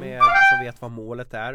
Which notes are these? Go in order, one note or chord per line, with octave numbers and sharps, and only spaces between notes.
D6
F5
G5